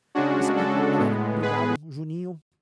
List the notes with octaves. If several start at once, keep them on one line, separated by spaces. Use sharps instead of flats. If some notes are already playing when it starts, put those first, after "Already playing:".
C#3 G#3 C#4 D4 F#4
F#4 A4
A2 G#3 B3
G#4 B4